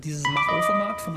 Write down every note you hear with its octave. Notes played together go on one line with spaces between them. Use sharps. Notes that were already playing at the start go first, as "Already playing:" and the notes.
B5
D6
D#5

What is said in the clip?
dieses Mach-O-Format vom